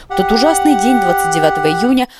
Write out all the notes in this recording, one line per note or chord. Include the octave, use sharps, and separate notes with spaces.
G4 F#5